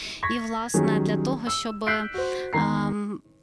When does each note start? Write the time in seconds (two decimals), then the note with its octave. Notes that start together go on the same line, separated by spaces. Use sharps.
0.23 C#6 G#6 A#6 B6
0.74 D#3 F#3 G3 C#4 G#4
1.47 E6
1.87 E6 F#6 G6 B6 C7 D7
2.14 F#4 C5
2.53 E2 D#3 A#5 C7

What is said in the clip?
І, власне, для того, щоб ем,